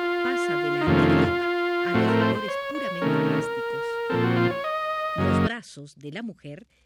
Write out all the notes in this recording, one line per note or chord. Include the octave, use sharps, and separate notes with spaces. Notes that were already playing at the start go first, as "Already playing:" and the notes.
Already playing: F4
D#4
F2 C3 D#3 A3 C#4 F4
A2 A3 C4 F#4
A#4
C5
C5
C#5
C#5
C3 D#3 A3 C#4 A#4
A#2 F3 C4 A4
F#4
F4
C#5
D#5
F#2 C#3 F#3 A#3